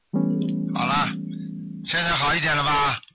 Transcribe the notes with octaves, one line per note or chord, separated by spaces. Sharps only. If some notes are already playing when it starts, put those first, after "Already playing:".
E3 G3 A3 B3 C#4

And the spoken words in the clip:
嗯。好了，现在好一点了吧？